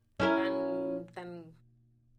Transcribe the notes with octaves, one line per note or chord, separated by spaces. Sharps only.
C#4 E4 A#4